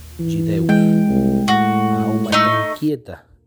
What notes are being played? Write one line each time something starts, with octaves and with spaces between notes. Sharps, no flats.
E3
G#3 G5
C2
A2 F#4
A3 D#4